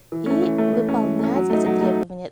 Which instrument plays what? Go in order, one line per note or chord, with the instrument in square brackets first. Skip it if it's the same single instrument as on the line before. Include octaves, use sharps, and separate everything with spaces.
[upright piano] E3
A3 C#4
E3
A3 C#4
E3
A3 C#4
E3
A3 C#4
F#3
A3 D#4
F#3
A3 D#4